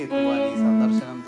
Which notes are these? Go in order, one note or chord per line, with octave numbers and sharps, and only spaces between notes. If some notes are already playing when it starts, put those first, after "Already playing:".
C#4
A3